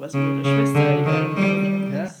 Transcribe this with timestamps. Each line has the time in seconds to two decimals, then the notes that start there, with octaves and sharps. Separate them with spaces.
0.14 C#3
0.44 C#3
0.75 D3
1.06 D#3
1.36 G3